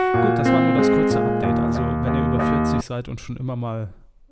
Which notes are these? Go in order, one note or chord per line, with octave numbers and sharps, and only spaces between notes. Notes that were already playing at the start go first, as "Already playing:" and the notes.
Already playing: F#4
A#2
C4
G#3
A#2
D#2
D#2
D#2
D#2